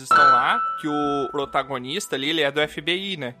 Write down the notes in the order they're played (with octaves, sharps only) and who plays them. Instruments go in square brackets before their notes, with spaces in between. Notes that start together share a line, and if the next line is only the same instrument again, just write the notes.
[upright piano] E6 F#6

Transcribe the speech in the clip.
estão lá, que o protagonista ali, ele é do FBI, né?